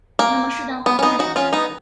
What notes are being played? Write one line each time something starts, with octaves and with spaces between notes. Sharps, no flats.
A#3
B3
C#4
B3 D#4
D#4 F#4
C#4 F4
B3 D#4